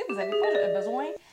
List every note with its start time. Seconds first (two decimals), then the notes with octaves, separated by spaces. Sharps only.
0.09 G4
0.21 E5
0.32 G#4
0.44 D#5
0.55 D5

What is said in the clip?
Vous n'avez pas besoin